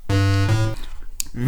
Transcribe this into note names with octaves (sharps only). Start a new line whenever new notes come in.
G2
A2